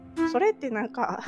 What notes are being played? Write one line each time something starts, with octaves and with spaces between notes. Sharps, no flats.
E4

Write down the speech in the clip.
それってなんか